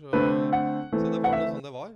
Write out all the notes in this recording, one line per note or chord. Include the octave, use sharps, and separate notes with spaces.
D3 A3 C4 B4
F#5
E3 A3 C4
F#5
E5